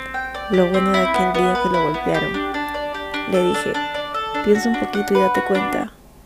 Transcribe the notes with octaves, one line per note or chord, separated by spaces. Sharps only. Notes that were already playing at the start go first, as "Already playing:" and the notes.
Already playing: C4
G5
D5
G4
C4
E4
B3
B3
B4
E4
B3
G4
D4
D4
D5
G4
D4
A4
D4
D4
D5
A4
D4
F#4
D4
F#5
B4
F#4
D4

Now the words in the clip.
lo bueno de aquel día que lo golpearon. Le dije, piensa un poquito y date cuenta.